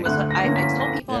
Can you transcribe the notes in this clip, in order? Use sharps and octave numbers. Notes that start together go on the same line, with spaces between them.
D2 F#6
A#6
D3 A#3 C#4
B6
A#6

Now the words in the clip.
Was, I, I told people, yeah.